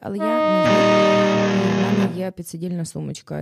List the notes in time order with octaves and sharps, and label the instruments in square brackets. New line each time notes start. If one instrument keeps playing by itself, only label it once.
[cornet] D#4
[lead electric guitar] A#2 G3